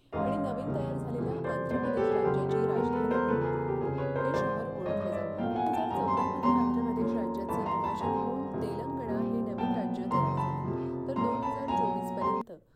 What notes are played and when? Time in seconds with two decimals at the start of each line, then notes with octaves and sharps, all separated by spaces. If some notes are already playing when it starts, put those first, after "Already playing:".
0.13 A1 G#2 D#3 G#3 C#4 D#5 F5
0.66 F1 E2 C#3 E3 G3
1.18 F2 C3 E3 A3
1.44 C5 D5
1.71 B1 B2 G#3 B3 C5 D5
1.83 B4 C#5
1.97 G4 A4
2.10 G#4
2.23 F#1 F2 D3 F#3 G4
2.49 G4 A4
2.76 E2 B2 G#3 B3 G#4 A#4
2.93 A4 B4
3.11 A#4 C5
3.28 E2 C#3 F3 A4 B4
3.41 G#4 A#4
3.54 G#4
3.68 G4
3.81 F1 F2 C#3 G#4
3.98 B4 C#5
4.16 A#4 C5
4.33 G#1 G#2 E3 G#3 C5 D5
4.86 G2 E3 G#3 C#5 D#5
5.00 D#5
5.12 D5 E5
5.38 B1 A2 F3 A#3 F5 G5
5.55 F#5 G#5
5.73 G5 A5
5.91 G1 F#2 D#3 G3 C4 G#5 A#5
6.08 C6
6.17 A5 B5
6.43 E2 B2 G3 B3 A#5 C6
6.96 D#2 D3 F3 A#3 C#4
7.49 G1 G2 E3 A5 B5
7.66 A#5 C6
7.84 A5 B5
8.01 G#1 G2 D3 G3 C4 G#5 A#5
8.54 G1 F2 C3 E3
9.06 A#1 A#2 G3 C4
9.58 B1 A#2 F#3 B3 G5 A5
10.11 F#1 F#2 C#3 E3 A#5 C6
10.37 A5 B5
10.63 F2 C3 F3
11.16 A#1 A2 F3 A#3 C#4 A#5 C6
11.43 A5 B5
11.68 B1 A#2 F#3 G#5 A#5
12.21 D3 G3 C4 A#5 C6